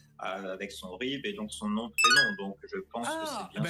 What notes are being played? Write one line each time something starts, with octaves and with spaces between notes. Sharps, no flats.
E7
D#6
F#6
G#6